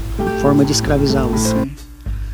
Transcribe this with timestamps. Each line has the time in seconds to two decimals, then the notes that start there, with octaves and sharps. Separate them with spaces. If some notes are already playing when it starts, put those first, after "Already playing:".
0.19 A3 G4
0.42 A2
0.65 A2
0.87 A2
1.09 A3
1.33 A2
1.45 C5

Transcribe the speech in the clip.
forma de escravizar a outra. Sim.